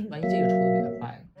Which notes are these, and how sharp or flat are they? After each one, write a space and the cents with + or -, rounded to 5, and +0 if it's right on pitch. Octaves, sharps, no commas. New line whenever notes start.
F#3 +0 A#3 +0 E5 +0